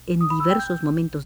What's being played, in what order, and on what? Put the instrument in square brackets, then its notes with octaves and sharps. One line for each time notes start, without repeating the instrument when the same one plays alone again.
[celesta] D#6
B5
E6
G5
G6